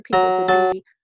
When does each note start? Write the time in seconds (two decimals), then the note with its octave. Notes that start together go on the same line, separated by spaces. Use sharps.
0.13 F#3 A#5
0.48 F#3 A5